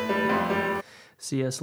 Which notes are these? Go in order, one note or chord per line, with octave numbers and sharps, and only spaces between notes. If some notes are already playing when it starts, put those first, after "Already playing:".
Already playing: A2 B4
G3
F2
G3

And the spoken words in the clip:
Yeah. C.S.